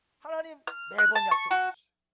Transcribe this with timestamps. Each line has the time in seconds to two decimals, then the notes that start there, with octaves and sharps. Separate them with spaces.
0.67 F6
0.99 F#6
1.15 A5
1.31 C#6
1.51 F#4